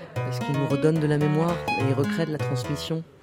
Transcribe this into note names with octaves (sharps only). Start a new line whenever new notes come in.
B2
A#3
D#3
C#4
D2
F#3
D2
G#5
A#2
G#3
B2
E2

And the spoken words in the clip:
parce qu'il nous redonne de la mémoire et il recrée de la transmission